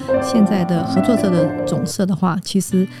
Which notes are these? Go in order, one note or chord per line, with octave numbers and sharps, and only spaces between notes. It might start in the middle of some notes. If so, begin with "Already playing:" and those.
Already playing: C4
C5
A2 D5
F3
A2
C4
D4 E5
F3 D5
D3 C5
A#3 D5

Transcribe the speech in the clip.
现在的合作社的总社的话，其实